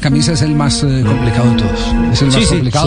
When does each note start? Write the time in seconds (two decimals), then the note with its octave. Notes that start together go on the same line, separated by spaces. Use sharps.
0.11 A#3
1.05 A2 A#3 B4 G#5 E7
2.15 A#4 C5 C#6 F#6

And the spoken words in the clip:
camisa es el más eh, complicado de todos. Es el Sí, más sí, complicado.